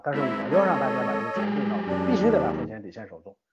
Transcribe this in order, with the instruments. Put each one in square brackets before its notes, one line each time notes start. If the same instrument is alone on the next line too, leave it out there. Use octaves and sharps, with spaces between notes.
[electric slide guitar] G#3 C4 [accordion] E4 E5
[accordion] A4 C#5 D#5
[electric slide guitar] F#3 G4 G#4 [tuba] G#3
[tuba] F#2 [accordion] D4
[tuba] D#2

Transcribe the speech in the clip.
但是我要让大家把这个钱挣到，我就必须得把风险底线守住。